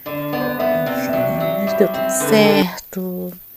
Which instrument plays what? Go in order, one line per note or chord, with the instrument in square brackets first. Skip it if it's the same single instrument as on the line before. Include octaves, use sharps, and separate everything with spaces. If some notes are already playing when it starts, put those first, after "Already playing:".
[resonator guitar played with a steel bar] D3 [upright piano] D5
[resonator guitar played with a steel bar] B3 [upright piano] D5
[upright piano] C5
D5
[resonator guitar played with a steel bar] B3 [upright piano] E5
[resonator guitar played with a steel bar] C3 [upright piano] D5
[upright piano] E5
[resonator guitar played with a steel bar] F#3 [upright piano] D5
[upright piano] D5
[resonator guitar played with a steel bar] F#3 [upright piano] E5
[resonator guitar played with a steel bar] G3 [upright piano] E5
[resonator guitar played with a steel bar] C4 [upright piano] E5
[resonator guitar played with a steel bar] D3 [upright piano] B4
[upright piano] A4
G4
[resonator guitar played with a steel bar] D4 [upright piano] A4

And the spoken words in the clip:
Enfim, né? Mas deu tudo certo.